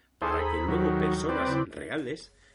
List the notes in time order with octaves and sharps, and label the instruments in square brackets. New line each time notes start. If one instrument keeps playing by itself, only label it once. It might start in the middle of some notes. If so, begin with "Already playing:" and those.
[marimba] D#2 [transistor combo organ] G#4 A4 C5
[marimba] A4 C5 A#5 [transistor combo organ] B5
[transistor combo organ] D#3 F#3
C4 B4 D5
[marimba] C#3 E4